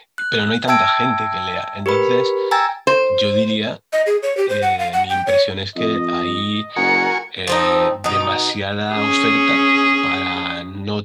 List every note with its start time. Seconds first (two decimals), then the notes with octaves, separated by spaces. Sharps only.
0.18 F#6
0.68 E5 G5 A5 E6 G#6 D7
1.86 G4 A#4 B4 B5
2.51 G5 G#5 A#5 E6 G#6 A6
2.87 C5
3.93 D#5
4.06 G#4
4.23 C#5
4.37 G4
4.49 C5
4.62 F#5
4.79 F5
4.93 F#5
5.09 G5
5.27 C#5
5.76 F2 D#5
6.77 F#1 F#4 A#4 G#5 C#7
7.47 F3 C4 D#4
8.04 B2 D#4
8.94 C#4 G#4